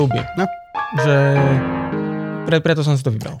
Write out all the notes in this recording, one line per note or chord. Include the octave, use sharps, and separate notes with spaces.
F5
G#5 A5 C#6 D6 G#6
A#4 D#5 B5 G6 A6
G#1 F2 C4 G#5 D7
D#3 G#3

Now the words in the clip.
ľúbi. No. Že pre, preto som si to vybral.